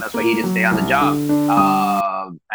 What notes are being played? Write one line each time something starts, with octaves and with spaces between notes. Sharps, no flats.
A#3
F#3
C2
D3
D4
G3 D#6